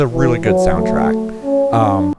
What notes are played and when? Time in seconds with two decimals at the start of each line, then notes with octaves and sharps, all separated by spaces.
0.11 E3
0.43 F#3
0.77 A3
1.43 C#4
1.75 D4